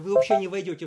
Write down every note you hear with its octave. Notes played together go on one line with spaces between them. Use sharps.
C5 E5
E5 G5